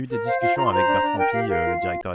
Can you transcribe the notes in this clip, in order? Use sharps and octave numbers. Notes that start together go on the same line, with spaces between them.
A#4
C5 F5
F4 F5
F4 A#5
C6
C5 A#5
D4
D4
A#4 G5
G4 F5
A#4 F5
F4
F4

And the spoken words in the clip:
eu des discussions avec Bertrand Pi, le directeur